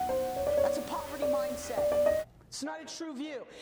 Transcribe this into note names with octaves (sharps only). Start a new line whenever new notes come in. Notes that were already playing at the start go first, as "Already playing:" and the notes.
Already playing: F#5
C5
C#5
D5
C#5
D5
D5
D5
D#5